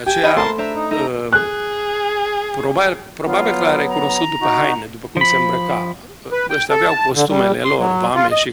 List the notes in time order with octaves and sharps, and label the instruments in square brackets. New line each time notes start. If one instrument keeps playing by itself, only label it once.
[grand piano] G4 [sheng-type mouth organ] G5 G#5
[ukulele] D#4 D#5 B5
[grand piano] A3 B5 [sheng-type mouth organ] A#4 A5 C6 [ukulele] C5
[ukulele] D4 C5 A#5 [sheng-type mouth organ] E5
[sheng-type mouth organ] D#4
[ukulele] D#4 A4 [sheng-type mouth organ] A#5
[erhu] G#4 [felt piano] F#6
[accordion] F#3 B3 [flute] F4
[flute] A#5
[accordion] D#4 F#4
[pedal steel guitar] F3 B5
[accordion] B4
G5
A4
A5
D3
G3
C6
F#3
F4
D#5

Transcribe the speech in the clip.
aceea ă, probabil, probabil că l-a recunoscut după haine, după cum se îmbrăca. Ăștia aveau costumele lor, Vameș, și